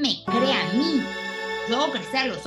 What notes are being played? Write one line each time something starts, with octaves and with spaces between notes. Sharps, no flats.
G3 F#4 A4 C#5 A6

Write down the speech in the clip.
me crea a mí? Yo hago crecer a los